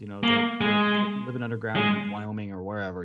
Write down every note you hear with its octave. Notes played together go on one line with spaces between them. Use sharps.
A#3
G#3
G#3